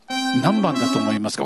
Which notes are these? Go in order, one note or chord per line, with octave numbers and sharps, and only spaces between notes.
C4 G5
E4
C#4
C4 E5
C#4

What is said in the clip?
何番だと思いますか？